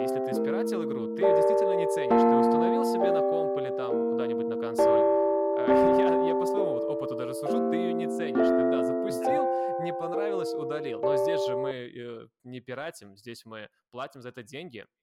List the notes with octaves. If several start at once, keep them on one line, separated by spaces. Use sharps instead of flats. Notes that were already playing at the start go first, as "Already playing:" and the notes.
Already playing: C4 G4 C5 E5 G5
A3 E4 A#4
G4 A#4 D5 A5
A#3 F4 A#4 F5 A5
C4 G4 D5 G5
A#3 E4 A#4 F5
E4 G4 D5 A5
C4 G4 D5 A5
E4 A4 D5
A#3 E4 G4 C5 F5
C4 F4 A4 E5
F4 C5 G5
E4 A#4 F5
G4 D5 A5